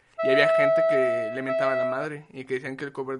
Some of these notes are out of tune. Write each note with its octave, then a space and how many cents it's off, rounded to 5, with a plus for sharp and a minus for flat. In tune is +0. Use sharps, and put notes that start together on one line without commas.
E5 -15
E5 -10